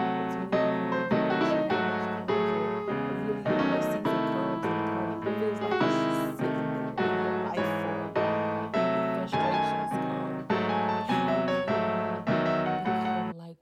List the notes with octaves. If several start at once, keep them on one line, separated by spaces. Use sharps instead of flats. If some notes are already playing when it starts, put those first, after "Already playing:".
Already playing: C3 F#3 A3 F#5
C3 F#3 A3 D#5
C5
C3 D#3 F#3 A3 D#5
F#4
E4
D#4
G#2 F#3 A3 F#4
A2 F#3 A3 G#4
E2 C#3 G#3
E2 D#3 F#3 A3 D#4
C#4
D#4
C3 D#3 A3 E4
G#2 E3 A3
A2 G#3
G#4
F#4
C3 D#3 G#3 E4
C3 D#3 A3
G#2 F#3 A3 F#4
G#2 E3 G#3 C#5
G#2 E3 A3 D#5
C3 F#3 A3 E5
F#2 D#3 A3 G#5
A5
G#5
C3 D#3 F#3
G#2 F#3 A3 A5
G#5
A5
E2 C3 F#3 G#5
E5
C#5
G#2 F#3 A3 E5
E2 D#3 F#3 E5
E5
F#5
A2 F#3 A3 F#5
F#5